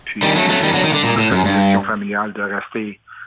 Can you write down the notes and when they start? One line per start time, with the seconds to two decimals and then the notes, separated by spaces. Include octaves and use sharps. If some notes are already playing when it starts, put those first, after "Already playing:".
0.23 D#3 G3
0.36 F#3 A3
0.49 F#3 A3
0.63 D#3 G3
0.73 D3 F#3
0.84 D#3
0.94 D3
1.04 A#2
1.18 A2
1.31 F#2
1.45 G2